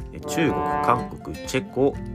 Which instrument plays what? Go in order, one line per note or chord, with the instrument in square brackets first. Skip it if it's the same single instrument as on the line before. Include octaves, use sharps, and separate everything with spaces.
[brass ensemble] F#2 A#2 D3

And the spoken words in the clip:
中国韓国チェコ